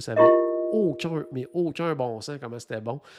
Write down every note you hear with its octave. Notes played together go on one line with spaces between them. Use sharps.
E4 F4 G4 A#4 D#5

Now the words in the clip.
Ça avait aucun, mais aucun bon sens comment c'était bon.